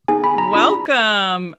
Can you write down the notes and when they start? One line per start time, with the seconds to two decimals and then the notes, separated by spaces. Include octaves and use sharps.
0.08 B3 D#4 G#4 G#5
0.24 B5
0.38 A#5
0.53 D4 F4 G#4 B5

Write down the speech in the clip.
Welcome.